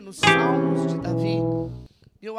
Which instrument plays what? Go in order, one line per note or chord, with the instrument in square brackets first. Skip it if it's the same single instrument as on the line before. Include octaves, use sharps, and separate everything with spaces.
[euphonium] C3 [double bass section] E3 C#4 [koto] G4 G#4
[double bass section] B1 [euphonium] E3